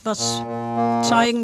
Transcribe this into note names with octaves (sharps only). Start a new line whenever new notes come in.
A#2
A#2
A#3
C#3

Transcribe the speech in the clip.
was zeigen